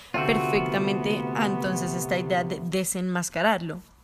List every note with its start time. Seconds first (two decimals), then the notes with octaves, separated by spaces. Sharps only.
0.14 D2 C3 A3 B3 C4 F4 F#4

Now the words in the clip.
perfectamente a entonces esta idea de desenmascararlo.